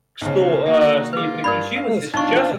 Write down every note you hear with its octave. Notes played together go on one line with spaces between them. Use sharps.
B1 C#3 C5
D#3 A#3 D#4 F#4
F4 G#4 B4
G2 A#4 D5 B5
F5
B1 D4 D#4 F4 C#6 G7